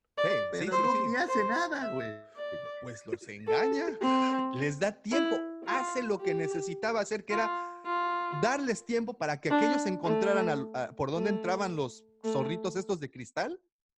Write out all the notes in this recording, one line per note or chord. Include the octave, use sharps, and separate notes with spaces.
D5
C5
C5
E5
D5
A4
C4
E4
F4
G4
F4
F4
D4
A3
A3
A3